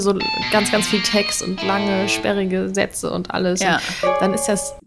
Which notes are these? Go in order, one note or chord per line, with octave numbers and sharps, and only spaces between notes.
A5
B2
B2
F3
A#3
D#5
E4 A4
G#4 C#5 D5